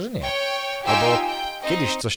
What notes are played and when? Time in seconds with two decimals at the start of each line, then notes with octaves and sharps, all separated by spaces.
0.22 C#5 G5
0.85 D#4 F4 G4 G5 G#5 E6
1.28 G5
1.63 C4 D#4 D#5